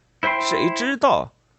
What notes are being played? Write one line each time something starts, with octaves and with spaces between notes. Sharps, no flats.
E4 C5 E5 G5 C6